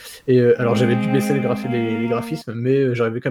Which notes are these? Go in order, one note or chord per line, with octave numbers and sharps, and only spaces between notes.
G#3 C4
A#3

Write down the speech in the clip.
Et euh, alors, j'avais dû baisser les, graphi- les, les graphismes, mais euh, j'arrivais quand